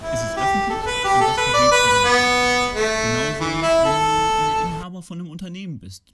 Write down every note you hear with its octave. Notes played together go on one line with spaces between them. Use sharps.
E4
G4
A4
A4
B4
G4
A4
B4
D5
B4
B4
B3
A3
E3
E4
A4